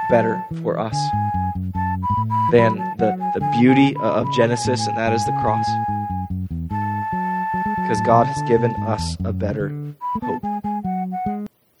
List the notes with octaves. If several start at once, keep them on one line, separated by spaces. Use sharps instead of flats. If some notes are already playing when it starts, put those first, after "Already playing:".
Already playing: A5
F#3
E3
D3 G#5
G#2
F#2
F#2
F#2 A5
B5
G#2
A2
B5
E3
F#3 B5
A5
F#3 F#5
G#5
D3 G#5
G#5
B5
C#3 B5
A5
G#5
A2 A5
G#5
G#2 G#5
C#3
B2
A2
A2
G#2
F#2
F#2
E2
G#2 A5
F#3
F#3
G#3
F#3
A2
B2
C#3
D3
B2
G#2
E2
F#2
C#3
D3
B5
A3
B3 A5
G#3 G#5
G#3 G#5
F#3 F#5
F#5
G#3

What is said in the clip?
better for us than the, the beauty of Genesis, and that is the cross. Because God has given us a better hope.